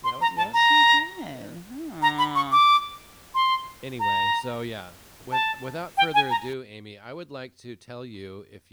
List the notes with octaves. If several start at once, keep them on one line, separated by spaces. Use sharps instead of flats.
C6
A#5
A5
A#5
A#5
B5
C#6
D6
C6
A#5
A5
G5
G#5
A#5